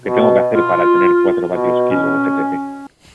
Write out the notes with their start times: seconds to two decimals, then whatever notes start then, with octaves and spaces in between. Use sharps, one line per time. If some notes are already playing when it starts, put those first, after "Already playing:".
0.01 B2
0.55 F4
1.47 B2
1.90 C#4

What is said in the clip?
¿Qué tengo que hacer para tener 4 vatios kilos de FTP?